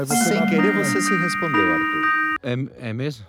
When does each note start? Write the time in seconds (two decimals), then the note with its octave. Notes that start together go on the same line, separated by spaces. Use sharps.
0.10 A#3 F6 C7 G7
0.21 A3
0.31 G3
0.40 A3
0.58 D4 D#6 G6 A#6 D7 F7
1.06 D#6 G6 A#6 D7 F7
1.54 D#4 D#6 G6 A#6 D7 F7
2.03 D#6 G6 A#6 D7 F7